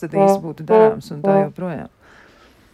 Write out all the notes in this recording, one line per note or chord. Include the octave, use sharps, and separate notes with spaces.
G3
A3
G3